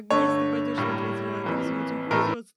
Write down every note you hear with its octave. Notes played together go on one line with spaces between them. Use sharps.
G2 D3 A3 C#5
A2 G3 A#3
F2 E3 A#3
A2 E3 A3 A#4